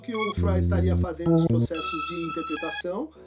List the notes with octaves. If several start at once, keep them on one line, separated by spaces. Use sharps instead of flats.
C#6
F2
E3
A#2
E6
G#5